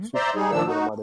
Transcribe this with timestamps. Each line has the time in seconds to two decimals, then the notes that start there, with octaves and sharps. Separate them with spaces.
0.15 C5 D5 E5 A#5 C6
0.36 G3 D#4 G#4
0.52 D#3 F3 D4 E6
0.68 D#4 F#4